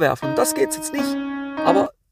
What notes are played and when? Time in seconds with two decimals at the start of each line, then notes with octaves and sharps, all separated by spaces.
0.22 D#4
0.98 C#4
1.57 D#4
1.67 C#4